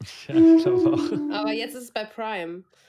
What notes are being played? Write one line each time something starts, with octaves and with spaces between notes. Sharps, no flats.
E4
F#4
E4
D4